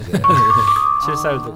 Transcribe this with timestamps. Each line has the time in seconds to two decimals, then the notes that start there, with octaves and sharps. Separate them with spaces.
0.24 C#6
0.50 D6
0.68 D6
0.76 D#6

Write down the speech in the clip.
이제 칠살도 아.